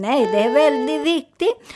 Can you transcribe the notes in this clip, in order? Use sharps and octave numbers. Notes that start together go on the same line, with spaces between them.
A4